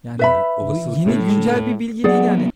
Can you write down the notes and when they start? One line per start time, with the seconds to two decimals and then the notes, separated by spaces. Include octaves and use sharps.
0.19 B4 E5 B5
1.06 A2
2.04 F#3 A#3 B3 G#4 D5 F#5